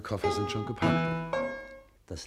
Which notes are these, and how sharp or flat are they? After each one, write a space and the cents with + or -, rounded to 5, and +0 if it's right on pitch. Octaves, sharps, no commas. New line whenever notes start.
G#4 -25
E3 +0
C#5 -45